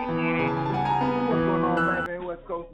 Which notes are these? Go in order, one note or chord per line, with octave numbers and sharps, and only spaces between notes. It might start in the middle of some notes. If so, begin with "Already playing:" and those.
Already playing: B3 G5 A5
E3
C#3 G#5
A5
G#5
A5
G3 F#5 G#5
G#5 A#5
B3
E3
F2
E6 F#6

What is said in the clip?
What's going on? What's going on, Fat Man West Coast?